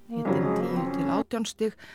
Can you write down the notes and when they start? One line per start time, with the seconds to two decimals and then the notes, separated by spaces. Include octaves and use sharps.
0.09 A#3
0.25 F2 C#3 F#3 G3
0.42 G#3
0.61 A#3
0.69 B3
0.77 C4
0.87 C#4